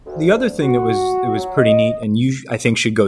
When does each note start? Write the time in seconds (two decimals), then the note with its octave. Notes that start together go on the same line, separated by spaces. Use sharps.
0.06 D2
0.62 F#4
1.35 F#3
1.56 D#5